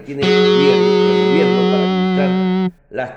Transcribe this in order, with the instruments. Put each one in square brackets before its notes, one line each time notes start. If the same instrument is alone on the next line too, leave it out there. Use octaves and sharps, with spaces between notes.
[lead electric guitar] F#3 [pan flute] G#4